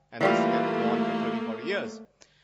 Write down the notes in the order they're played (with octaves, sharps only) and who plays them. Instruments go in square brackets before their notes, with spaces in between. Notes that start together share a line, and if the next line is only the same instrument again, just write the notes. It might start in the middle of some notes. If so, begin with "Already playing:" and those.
[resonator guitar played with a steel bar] E3 G3 F4 [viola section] A3 A#3